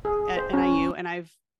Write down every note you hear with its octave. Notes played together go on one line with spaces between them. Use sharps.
G#4
C5
C#4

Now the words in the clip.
at NIU and I've